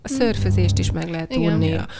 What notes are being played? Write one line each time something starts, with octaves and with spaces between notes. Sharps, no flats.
G1 C#2 G2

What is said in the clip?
A mhm. szörfözést is meg lehet úrni,